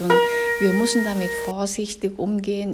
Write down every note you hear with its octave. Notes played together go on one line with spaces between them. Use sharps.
A#4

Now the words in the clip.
Und wir müssen damit vorsichtig umgehen.